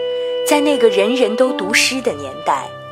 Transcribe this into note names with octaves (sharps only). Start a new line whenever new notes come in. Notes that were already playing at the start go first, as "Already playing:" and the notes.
Already playing: B4
D4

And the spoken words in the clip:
在那个人人都读诗的年代，